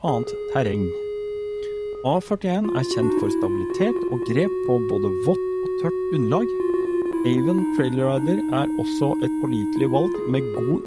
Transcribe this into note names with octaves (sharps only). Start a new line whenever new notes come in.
G#4
G#4
F4
F4
F#4
D4
D#4
E4
F4
F#4
F4
F4
F#4
F4
F#4
F4
F4
E4
E4
D#4
D4
D4
D#4
E4
F4
G#4
G#4
F#4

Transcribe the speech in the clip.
annet terreng. A41 er kjent for stabilitet og grep på både vått og tørt underlag. Avon Trailer Rider er også et pålitelig valg med god